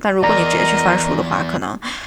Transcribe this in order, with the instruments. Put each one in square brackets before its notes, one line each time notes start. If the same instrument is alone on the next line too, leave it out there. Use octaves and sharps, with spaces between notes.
[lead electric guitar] E2 [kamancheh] A#4 D#5 [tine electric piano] D5 A#5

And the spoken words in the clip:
但如果你直接去翻书的话，可能